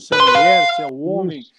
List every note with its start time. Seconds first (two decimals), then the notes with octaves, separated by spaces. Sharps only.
0.12 B4
0.20 C6
0.27 B4
0.35 F5